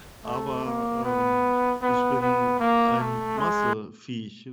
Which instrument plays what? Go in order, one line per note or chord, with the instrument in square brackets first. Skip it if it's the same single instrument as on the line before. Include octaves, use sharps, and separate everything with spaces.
[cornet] A3
A#3
B3
B3
B3
A#3
A3
G#3